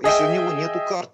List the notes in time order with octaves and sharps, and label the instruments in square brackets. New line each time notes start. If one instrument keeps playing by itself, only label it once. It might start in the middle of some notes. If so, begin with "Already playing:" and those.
[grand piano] G#4 D#5 E5 G5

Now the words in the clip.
э, если у него нету карт,